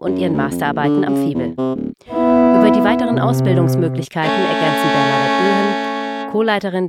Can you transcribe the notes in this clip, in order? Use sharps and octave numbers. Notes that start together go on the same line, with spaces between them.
F#2
D2
F2
A#1
D3
C#3
E2
C3
D1
B3 E4
C3
A3 C#4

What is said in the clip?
und ihren Masterarbeiten am Fibel. Über die weiteren Ausbildungsmöglichkeiten ergänzen Bernadette Öhen, Co-Leiterin